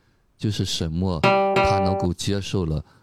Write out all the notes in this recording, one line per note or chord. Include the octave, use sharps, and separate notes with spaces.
G3
G3